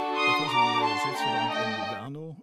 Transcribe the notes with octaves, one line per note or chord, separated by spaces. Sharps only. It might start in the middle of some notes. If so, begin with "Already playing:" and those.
Already playing: D4 F#4 A4
C6 D#6
D4 F#4 A4 A#5 D6
A5 C6
A3 D4 A4 G5 A#5
D#5 G5